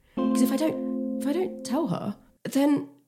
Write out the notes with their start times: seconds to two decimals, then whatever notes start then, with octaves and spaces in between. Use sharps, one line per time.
0.17 A3 C4 F4 C5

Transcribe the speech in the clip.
Because if I don't, if I don't tell her, then